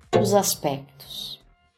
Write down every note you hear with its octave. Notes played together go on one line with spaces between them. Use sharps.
A#2 F3 A3 C#4 F#4